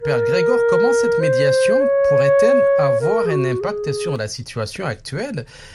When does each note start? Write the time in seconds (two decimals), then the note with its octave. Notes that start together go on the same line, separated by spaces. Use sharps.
0.01 A#4
1.21 C5
1.81 C#5
3.00 A#4
3.25 G#4
3.31 F#4
3.61 G#4